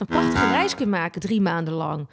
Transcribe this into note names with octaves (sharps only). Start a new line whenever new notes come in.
E2
F#2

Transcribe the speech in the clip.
een prachtige reis kunt maken, drie maanden lang.